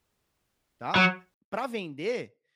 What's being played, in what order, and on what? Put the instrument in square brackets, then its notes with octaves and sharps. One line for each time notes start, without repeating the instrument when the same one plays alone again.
[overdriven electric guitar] F#3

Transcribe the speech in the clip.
tá? Para vender,